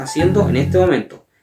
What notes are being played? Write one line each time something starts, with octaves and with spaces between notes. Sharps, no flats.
A5
F#2 C#3 F3 G#5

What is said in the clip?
haciendo en este momento.